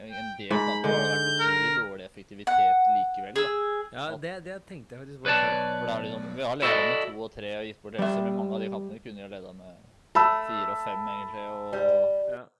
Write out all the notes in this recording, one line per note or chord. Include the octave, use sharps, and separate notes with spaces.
G5
G#2 B5
D3 G#3 G6
A#4
F#5
G#4 E6
B1 B4 C#5 D5 A5
E4 F#4 A4 C5 D5 D#5
G3 E5
A3 A5 B5 E6
G3